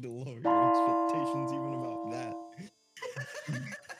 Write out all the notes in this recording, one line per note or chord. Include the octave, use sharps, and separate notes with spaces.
E4 D5 F5 A5 B5 C6